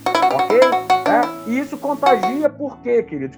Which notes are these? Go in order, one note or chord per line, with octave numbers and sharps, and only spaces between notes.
F#4
E4
F#4
G4
F#4
E4
E4
F#4
F#4
D4
E4
F#4
F#4